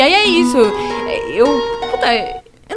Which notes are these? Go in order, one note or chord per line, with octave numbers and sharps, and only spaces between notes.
B3
G#4
A#4
A#4
F#5